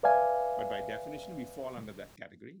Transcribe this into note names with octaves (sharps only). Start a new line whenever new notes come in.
B4 D5 E5 F5 G#5